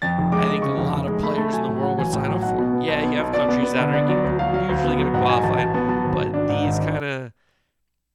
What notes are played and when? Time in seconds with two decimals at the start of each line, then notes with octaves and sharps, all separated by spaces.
0.02 F2 A6
0.18 F1
0.32 G#3 D6
0.47 G#3
0.62 C#3 C#6
0.77 F1
0.93 F1
1.07 G#3
1.23 A3 B5
1.38 A3 A5
1.53 F#3 G#5
1.68 A2
1.83 F#3 F#5
1.98 A1 G#5
2.13 A2
2.27 F#3
2.42 B1 F#5
2.58 B2
2.73 B3
2.88 B1
3.03 B3
3.19 B1
3.33 B2 D5
3.48 B3
3.63 B3
3.78 D3
3.93 B3 D5
4.09 F#3 D5
4.24 D2
4.39 F#3 F5
4.53 F#3 F5
4.69 D2
4.84 B3
4.99 F#3
5.14 G#2 F#5
5.29 F#3 G#5
5.43 A1 A5
5.58 A1 A5
5.74 B3 A5
5.89 F#3 A5
6.04 G#1
6.19 G#1
6.34 D4
6.49 G#2
6.64 G#1
6.79 D4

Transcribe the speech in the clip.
I think a lot of players in the world would sign up for. Yeah, you have countries that are usually going to qualify, but these kind of